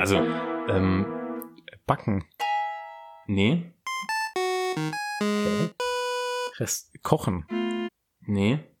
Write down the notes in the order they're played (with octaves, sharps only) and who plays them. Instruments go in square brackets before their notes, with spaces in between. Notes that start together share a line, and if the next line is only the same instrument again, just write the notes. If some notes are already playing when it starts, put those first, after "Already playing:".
[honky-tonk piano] E3 A#3 B3 E4
[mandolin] E5 G#5 A#5
[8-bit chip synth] C6
A5
F#4
D#3
G#5
G#3
B4
[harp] A3 B3 G6 [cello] F4